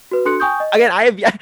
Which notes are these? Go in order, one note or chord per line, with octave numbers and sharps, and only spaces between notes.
F#4 B4
D4 F#4 A4 C6 F#6 C#7
G5 G#5 C#6 D#6 G6
D#5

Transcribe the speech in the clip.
again I have.